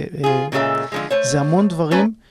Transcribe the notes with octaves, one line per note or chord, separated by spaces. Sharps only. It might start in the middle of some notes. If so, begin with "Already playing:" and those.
F4 G#4
A#2 C#3 G#3 F#4 A4 E5
D3 F3 G#3
A3 C5 C#5
A3 C#4 B4 A#5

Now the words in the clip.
אה, זה המון דברים